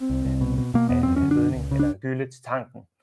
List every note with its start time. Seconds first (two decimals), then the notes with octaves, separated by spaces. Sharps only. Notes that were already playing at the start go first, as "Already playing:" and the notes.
Already playing: C4
0.10 C2
0.25 C2
0.41 B2
0.58 B2
0.74 B2 A#3
0.89 E2 B3
1.03 F#2 C4
1.16 C#4
1.22 D3
1.31 D4
1.38 F#2
1.55 C#2
1.71 C#3
1.79 D4